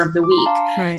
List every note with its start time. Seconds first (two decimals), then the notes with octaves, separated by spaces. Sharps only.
0.24 D6
0.31 C6
0.38 A#5
0.46 D4 F5 A5